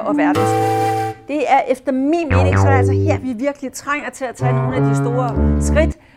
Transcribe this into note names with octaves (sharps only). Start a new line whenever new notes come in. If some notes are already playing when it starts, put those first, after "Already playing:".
D4
A2 B4 G5
F#2
G2
C3
C#3
D2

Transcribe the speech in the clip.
og verdensmålene. Det er efter min mening, så er det altså her, vi virkelig trænger til at tage nogle af de store skridt,